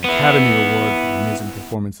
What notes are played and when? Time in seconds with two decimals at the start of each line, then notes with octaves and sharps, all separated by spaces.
0.04 B3 E4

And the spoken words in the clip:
Academy Award for the amazing performance